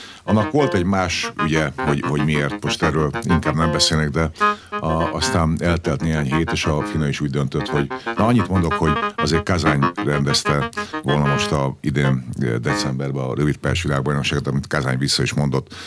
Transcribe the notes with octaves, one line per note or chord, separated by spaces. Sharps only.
F3
F3
D#3
F3
A#3
G#3
D#3
C3
A#2
F2
G#2
F2
G#2
A#2
G#2
F2
A#2
C3
D#3
F3
G#3
G#3
F3
F3
D#3
C3
A#2
A#2
G#2
A#2
D#3
A#2
F2
G#2
G#2
C3
A#2
C3
A#2
F2
G#2
F2
G#2
G#3
G#3
A#3
G#3
A#3
G#3
G#2
F2
G#2
G#3
A#3
G#3
A#3
G#3
D#3
F3
G#3
F3
G#2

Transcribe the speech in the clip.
Annak volt egy más ügye, hogy, hogy miért, most erről inkább nem beszélnek, de a, aztán eltelt néhány hét, és a FINA is úgy döntött, hogy na annyit mondok, hogy azért Kazány rendezte volna most a idén decemberben a rövid pers világbajnokságot, amit Kazány vissza is mondott.